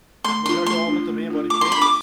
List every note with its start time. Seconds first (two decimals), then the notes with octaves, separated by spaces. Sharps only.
0.24 A3 C6
0.45 D4 F4 C6
0.66 A3 C6
0.87 D4 F4
1.09 A3
1.30 D4 F4
1.50 A3 D6
1.61 C6
1.71 D4 F4 B5
1.82 D6